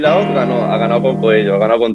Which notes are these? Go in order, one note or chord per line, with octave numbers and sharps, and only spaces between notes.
D#3 G3 F4 A#4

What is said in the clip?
Laoz, ganó, ha ganado con Coello, ha ganado con